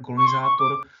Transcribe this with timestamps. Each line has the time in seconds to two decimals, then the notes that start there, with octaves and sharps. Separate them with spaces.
0.17 C#6
0.27 C6
0.43 C#6
0.59 D6